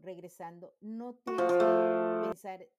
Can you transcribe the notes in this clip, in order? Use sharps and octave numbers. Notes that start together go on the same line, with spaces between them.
F#4
F3
F3
A3